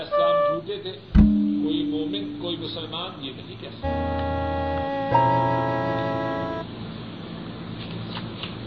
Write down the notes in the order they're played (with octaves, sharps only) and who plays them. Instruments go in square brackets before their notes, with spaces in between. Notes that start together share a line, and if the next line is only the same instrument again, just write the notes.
[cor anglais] D5
[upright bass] G#3 D4
[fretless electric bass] E2 B3 [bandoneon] D#3 [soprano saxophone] C#4
[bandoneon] F2 E4 [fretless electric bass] B2 [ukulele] C5 E5 A#5